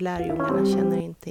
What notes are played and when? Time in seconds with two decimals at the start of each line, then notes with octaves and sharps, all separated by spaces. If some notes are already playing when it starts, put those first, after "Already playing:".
0.19 F4
0.30 E4
0.40 C#4
0.49 G3 C4
0.72 G4